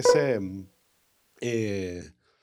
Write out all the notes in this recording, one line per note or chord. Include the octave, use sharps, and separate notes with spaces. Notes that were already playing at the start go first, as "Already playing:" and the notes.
B4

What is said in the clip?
ese, eh,